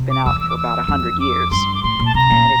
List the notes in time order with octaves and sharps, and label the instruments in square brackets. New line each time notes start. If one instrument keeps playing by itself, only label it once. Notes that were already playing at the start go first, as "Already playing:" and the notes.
Already playing: [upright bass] C3
[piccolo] D6
[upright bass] E2 [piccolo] E6
[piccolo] E6
D6
E6
[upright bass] F2
[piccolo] D6
[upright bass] G2 [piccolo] C6
[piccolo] D6
[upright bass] A2 [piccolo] C6
[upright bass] A#2
[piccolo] A5
[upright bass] C3 [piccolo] A#5
[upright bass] A#2